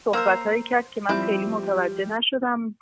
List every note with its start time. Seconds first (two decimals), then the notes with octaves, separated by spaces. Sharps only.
0.13 A#3 A#4 C5 E6
1.09 F3 G3 C4 E4 G4 D6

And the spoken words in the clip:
صحبتهایی کرد که من خیلی متوجه نشدم